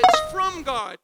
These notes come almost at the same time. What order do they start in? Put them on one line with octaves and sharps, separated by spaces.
F#5 F5 D#5